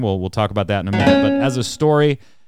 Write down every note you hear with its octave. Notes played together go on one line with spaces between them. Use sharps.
F#3
C#3
C#4